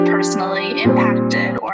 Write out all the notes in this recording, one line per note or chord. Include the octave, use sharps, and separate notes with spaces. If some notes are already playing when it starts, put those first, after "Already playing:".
Already playing: F3 D4 G4
A#2 G3 C4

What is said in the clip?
personally impacted or